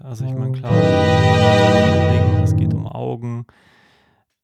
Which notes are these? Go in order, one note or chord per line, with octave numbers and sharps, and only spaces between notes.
C3
F#2 A2 D#3 G4 B4 D#5